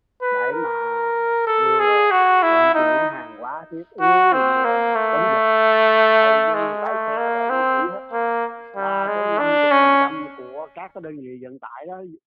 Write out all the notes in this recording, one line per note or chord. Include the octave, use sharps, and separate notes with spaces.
B4
A#4
A4
G#4
F#4
E4
D#4
F#4
C4
A#3
A3
G#3
A3
A#3
C4
A#3
G3
G#3
D4
C#4